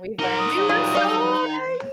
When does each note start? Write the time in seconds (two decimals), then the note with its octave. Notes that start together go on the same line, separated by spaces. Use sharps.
0.20 D#4 A#4 F#5
0.39 D#6
0.69 F#3 G3 F4
0.95 D#4 D5 F5